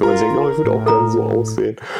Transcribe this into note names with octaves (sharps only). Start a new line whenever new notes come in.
F4 A#4
A2
A4 A#5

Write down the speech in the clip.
weil man sich denkt, oh, ich würde auch gerne so aussehen.